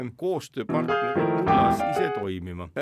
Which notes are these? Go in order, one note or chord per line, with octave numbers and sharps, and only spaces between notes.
B2 E3
G#4 F5 D#6 F6 G6
D#3 F3 A3 E4 A#4
D1 G#1 E2 G4 G5 D6
D5 F5 G5
G#4 F#5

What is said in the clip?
koostööpartnerid mullas ise toimima.